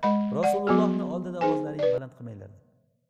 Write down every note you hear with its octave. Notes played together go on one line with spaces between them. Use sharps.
G#3 D#5 B5
D5 F#5
F#3 B3 F#4 G#4
D#4 G#4 C5 G#5
B4 D5